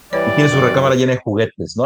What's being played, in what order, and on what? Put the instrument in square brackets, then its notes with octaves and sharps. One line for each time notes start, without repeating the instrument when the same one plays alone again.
[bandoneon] E3 G3 [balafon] B4 C#5 [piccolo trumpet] D5
[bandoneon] F#2 D#3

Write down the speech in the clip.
y tiene su recámara llena de juguetes, ¿no?